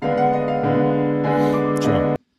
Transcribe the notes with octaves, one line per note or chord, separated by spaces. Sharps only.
D3 G#3 B3 D4 F5
F#5
D#5
F5
D3 G#3 B3 D4
D3 G#3 B3 D4 G#5
D6
D3 G#3 B3 D4 D#5